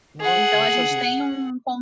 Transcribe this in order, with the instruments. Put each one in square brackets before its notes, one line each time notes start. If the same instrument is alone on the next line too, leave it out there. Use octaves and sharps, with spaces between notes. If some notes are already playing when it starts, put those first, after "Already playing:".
[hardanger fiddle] G#4 F#5